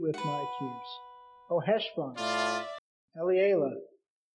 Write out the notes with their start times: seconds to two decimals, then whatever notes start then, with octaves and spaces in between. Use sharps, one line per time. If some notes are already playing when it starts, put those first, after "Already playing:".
0.14 B4 F#5
2.17 A2 F4 D5 E5